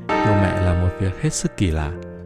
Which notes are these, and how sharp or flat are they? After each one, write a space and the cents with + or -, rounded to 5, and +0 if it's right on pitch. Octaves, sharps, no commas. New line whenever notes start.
G3 +0 D#4 +0 A4 +0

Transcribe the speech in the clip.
hiêu mẹ làm một việc hết sức kỳ lạ.